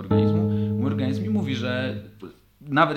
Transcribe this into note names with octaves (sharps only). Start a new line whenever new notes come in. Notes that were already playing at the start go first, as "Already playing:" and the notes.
G#2 G#3 A4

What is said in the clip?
organizmu, mój organizm mi mówi, że nawet